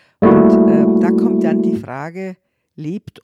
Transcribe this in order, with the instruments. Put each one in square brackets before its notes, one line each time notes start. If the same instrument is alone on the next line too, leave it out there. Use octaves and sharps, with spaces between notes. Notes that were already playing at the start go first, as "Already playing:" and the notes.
[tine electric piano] G3 A3 A#3 E4 F#4